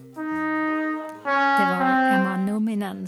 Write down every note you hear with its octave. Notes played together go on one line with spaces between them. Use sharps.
D#4
C#4
C4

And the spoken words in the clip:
det var Emma Numminen,